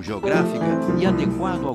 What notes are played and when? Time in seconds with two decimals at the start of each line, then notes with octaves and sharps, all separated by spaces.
0.23 G3
0.34 F3 A3
0.52 A3
0.61 E3
0.70 C4
0.88 C2 F3
1.06 C2
1.25 C2
1.42 C4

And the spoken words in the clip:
geográfica e adequado ao